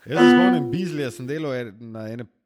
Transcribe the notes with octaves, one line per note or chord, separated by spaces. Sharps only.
B3 F4 A#4 C#5